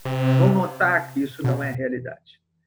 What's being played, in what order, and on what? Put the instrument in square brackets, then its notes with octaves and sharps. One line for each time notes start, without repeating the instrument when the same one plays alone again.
[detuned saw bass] C3
B2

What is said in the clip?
Vão notar que isso não é realidade.